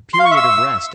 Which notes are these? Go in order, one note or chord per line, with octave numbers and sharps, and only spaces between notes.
C6
F5
C#6
E5
E6